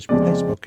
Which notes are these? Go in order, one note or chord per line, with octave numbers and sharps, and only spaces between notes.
F2 C#3 F3 G#3 C#4 D5